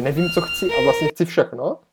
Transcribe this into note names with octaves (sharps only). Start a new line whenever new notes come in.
F6
A#4